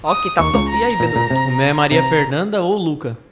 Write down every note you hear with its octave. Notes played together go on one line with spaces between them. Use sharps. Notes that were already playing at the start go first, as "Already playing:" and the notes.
D#6
D#2 D#3 C#6
C#2 C#3
A#5
A#2
A#2
C3
C3 A#5